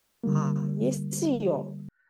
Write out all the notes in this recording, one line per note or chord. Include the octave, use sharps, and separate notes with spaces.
D3 G3 A#3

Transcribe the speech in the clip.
啊，也是有，